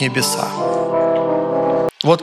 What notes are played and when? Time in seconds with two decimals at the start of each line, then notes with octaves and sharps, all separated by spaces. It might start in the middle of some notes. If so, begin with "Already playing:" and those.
Already playing: D3 G3
0.21 A4
0.31 A#4
0.41 A4
0.56 C3 E3 G#3 F4
0.92 E4
1.27 D#4
1.51 C#4
1.64 C#4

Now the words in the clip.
небеса. Вот